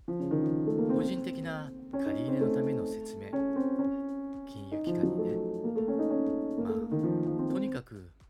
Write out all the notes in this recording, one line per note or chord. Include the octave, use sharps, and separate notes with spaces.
F3
C#3
D#3
F3
A3
A#3
C4
C4
C#4
D#4
C4
A3
C#4
C4
C#4
D#4
F3
F#3
A3
A#3
A3
C#4
D#4
C#4
A#3
A3
A3
D#3
F3
F3
C4
C4